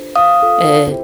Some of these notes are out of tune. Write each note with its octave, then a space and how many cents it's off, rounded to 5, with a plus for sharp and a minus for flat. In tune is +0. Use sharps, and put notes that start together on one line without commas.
F5 +0 D#6 +0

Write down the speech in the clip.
E,